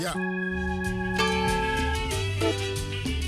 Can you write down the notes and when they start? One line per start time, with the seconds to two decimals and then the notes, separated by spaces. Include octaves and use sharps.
0.15 F#3 G#5
1.19 A4 D6
2.41 E4 A4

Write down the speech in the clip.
Ja.